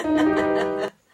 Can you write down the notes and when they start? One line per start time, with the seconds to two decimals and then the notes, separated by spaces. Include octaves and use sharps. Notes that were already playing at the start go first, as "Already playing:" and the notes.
0.04 D#4
0.15 D#4
0.26 G4
0.38 B4